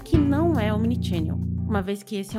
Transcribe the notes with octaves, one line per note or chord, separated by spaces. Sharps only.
F2 A#2 D3 F#3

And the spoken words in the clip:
que não é Omnichannel, uma vez que esse